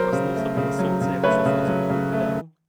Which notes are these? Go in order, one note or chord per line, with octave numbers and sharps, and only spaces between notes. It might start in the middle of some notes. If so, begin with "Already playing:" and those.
Already playing: F#3 A#4 C5
C#3
A3
C#3
F#3
C#3
A3 B4 C#5
C#3
F#3
C#3
A3